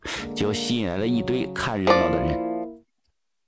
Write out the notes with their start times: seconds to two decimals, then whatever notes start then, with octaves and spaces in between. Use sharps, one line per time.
0.16 D3 G#3 A#3
0.96 C#3 F#3
1.87 F3 A#3 E4 D5